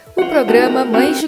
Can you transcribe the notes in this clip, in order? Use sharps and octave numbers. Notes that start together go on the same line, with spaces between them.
F4 F#5
A3 B3 D#4 F#4 G4
A#4
C4 C#4 F#4 G4